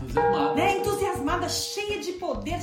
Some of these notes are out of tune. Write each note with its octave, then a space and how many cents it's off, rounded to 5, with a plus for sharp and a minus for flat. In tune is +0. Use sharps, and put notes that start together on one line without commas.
A#4 +25 G#5 -40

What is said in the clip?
Entusiasmada. Né? Entusiasmada, cheia de poder,